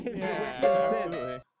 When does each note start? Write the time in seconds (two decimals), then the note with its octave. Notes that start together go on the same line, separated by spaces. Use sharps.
0.21 A3 F4
0.62 G3 C5 C#5 F5
1.12 D#5 E5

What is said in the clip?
Yeah, witness this. absolutely.